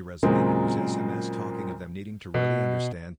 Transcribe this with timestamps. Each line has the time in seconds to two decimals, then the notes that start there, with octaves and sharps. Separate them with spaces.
0.23 A#2 C#3 F#3 G#3 A#3 C4
2.34 B2